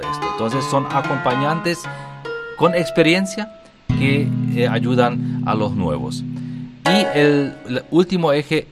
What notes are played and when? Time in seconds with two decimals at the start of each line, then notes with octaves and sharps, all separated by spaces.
0.03 D3
0.22 G#4
0.51 D3
0.90 D#3
1.04 F3
1.30 G#3
1.84 C#3
2.25 A#4
2.64 E5
3.89 B2 D#3 G#3
6.86 D#3 C#4 C#5 F#5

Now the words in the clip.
esto. Entonces son acompañantes con experiencia que ayudan a los nuevos. Y el, último eje